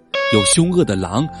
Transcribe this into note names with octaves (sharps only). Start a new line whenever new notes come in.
C#5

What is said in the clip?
有凶恶的狼，